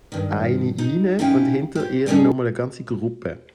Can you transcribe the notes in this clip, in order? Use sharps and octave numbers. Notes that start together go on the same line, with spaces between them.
G2 D#3
D#4
C#4 D#4 E4 F5 G5
G4 C5
G3 B3 C#4 D#4 G#4 A4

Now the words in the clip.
eine rein und hinter ihr nochmal eine ganze Gruppe.